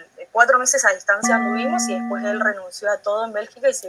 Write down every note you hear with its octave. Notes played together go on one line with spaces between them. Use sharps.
A#3 F#5 D6 A6 B6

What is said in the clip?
cuatro meses a distancia anduvimos y después él renunció a todo en Bélgica y se